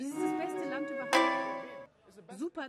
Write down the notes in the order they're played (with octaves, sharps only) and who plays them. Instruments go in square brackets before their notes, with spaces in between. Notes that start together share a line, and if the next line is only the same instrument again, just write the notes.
[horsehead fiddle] D#4 F#4
C#5
[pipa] C4 E4 D5